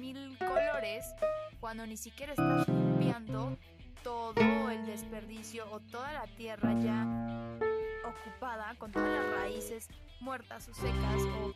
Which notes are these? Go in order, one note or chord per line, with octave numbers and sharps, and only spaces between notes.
F#4
E5
E5
D#5
C3 E3 D4 E4 F#5 D#6
C3 D#3 F3 G3
C3
A3 A#4
A#2
A4
G#2 F#4 B4
C2 G3 C6